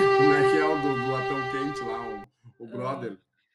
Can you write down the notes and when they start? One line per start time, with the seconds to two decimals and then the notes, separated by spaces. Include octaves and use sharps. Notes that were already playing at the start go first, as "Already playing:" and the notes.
Already playing: G4
0.42 G4